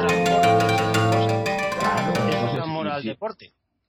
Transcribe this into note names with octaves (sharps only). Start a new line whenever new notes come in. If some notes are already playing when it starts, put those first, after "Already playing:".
Already playing: F2 A#4 C5
F3 D#5
F3 F5
A2 G5
A2
G5
A2
A2 F5
G3
G3
G3 D#5
G3 D5
C5
G3 A4
G3
A#2
G3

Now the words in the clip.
transportes, esas cosas, Claro, eso es amor al deporte.